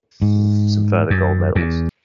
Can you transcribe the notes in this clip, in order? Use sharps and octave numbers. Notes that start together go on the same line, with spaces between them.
G#2
F#2
E2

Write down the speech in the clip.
Some further gold medals